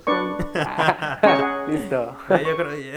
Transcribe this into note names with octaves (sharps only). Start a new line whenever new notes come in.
D4 B4 D5 C#6
C#4 G#4 A#5 C#6
G#4 F#5
C#6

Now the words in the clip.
soy. Listo. Yo creo que